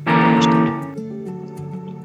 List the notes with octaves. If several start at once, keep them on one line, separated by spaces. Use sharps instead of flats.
E3 A#3 C#4 G4 A4 A#4